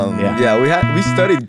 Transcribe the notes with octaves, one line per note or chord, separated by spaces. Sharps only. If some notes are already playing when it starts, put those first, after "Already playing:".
Already playing: A2 A3
E4
A#2 A#3
B2 B3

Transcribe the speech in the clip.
um, yeah. yeah. We had we studied